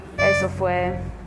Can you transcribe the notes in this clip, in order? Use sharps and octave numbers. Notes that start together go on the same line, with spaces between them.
F#2 C#3 F#3 D5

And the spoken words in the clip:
eso fue...